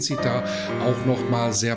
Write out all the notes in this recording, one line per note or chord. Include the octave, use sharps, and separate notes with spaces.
D5
G2 F3 D#5
A#2 G3
A#2 G3
A#5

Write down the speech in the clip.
Sie da auch noch mal sehr